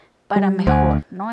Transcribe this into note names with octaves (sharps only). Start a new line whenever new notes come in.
G3
D2 C5 F#5 G#5